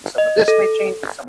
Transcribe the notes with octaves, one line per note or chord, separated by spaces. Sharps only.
D#5
A4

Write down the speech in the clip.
and some of this may change and some